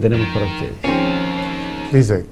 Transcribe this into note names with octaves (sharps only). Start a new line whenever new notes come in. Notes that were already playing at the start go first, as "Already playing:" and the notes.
F2 D#3
D#2 D#3 F3 C4 C#4 G#4 C#5 F5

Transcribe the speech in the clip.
tenemos para ustedes. Dice,